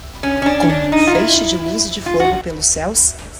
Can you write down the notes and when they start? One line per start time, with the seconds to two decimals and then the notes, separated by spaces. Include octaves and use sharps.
0.23 C#4
0.42 C#4
0.46 D4
0.62 C#4
0.69 D4
0.92 D#4
1.07 F4
1.15 E4
2.06 F4
2.20 F#4